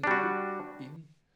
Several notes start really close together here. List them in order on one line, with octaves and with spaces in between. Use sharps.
D4 G3 F#4